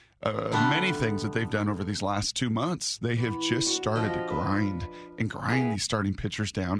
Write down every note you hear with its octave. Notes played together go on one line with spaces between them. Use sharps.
D3 G3 A3 B3
E3 B3
D4 F#4
F3 D#5
D4 B4
B3 E4 G4 G#4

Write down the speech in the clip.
Uh, of many things that they've done over these last two months, they have just started to grind and grind these starting pitchers down.